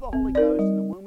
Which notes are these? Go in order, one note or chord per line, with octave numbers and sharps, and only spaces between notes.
C4
D#4 A#4 D5
G3